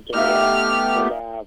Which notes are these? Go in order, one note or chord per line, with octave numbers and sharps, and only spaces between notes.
A3 B3 D#4 G4 E5 F5 F6